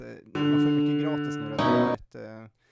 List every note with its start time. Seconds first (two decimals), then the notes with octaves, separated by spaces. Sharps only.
0.35 D3
1.58 B2 C#4 D#4 E4